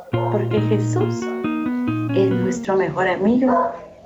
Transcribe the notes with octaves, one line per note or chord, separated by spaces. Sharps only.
A#2 F4
F4
A#2 D#4
A#3 F4
F#4
A#3 D#4
B3
A#2 D#4
C#4
A#3 B3